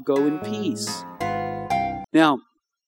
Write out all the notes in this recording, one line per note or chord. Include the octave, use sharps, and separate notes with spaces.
F#3
A2 G#3
F2
G#1 G#2 B3 F4
C2 G2 F5 G5